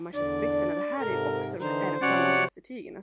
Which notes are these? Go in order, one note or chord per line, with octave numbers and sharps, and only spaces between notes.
E2 D3 D4 D5
G#2 C3 A4 A#4
D3 E3 D#4 C5 A#5
C3 F3 C#4 F#4 C#5 D5 F#5